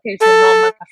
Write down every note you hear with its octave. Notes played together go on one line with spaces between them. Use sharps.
A4